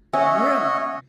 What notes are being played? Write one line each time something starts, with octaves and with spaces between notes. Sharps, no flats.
C#4 F#4 C#5 D#5 E5